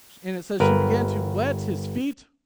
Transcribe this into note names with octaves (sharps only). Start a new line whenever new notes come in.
G1 A#4 B4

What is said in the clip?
And it says she began to wet his feet